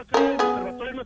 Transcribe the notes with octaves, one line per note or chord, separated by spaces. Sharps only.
C#4 A#4
B3 G#4